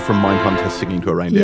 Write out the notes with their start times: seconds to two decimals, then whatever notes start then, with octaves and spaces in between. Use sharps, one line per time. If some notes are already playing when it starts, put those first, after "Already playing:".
Already playing: F3 C4 E4
0.24 F4 A4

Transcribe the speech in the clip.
from Mindhunter singing to a reindeer?